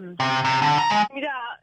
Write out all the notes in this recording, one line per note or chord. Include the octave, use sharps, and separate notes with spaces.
C3
C3
D3
A#5
G#3